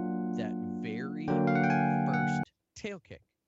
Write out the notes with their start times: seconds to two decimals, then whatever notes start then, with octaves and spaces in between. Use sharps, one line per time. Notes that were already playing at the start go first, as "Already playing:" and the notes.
Already playing: F#3 A#3 D4 F4 F#5
1.28 D3 F#3 A#3 G5
1.47 F5
1.55 F#5
1.64 G5
1.70 G#5
2.14 F#5